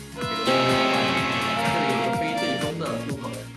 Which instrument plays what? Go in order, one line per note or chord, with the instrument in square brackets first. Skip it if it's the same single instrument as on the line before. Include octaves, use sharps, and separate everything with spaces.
[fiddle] F4 E5 [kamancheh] B4
[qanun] C3 C5 [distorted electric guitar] A3 C#4 [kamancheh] D#5 G#5
[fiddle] A#4 [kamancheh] F5
[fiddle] D5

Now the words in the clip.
这个传统的方案已经完全一样。像这里有一个非对中的路口的